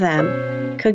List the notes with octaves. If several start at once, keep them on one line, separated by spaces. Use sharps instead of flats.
B2 C#4 C5 C#5 E6